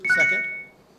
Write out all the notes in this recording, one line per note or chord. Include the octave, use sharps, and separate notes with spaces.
C#7
F#6
A#6
C#7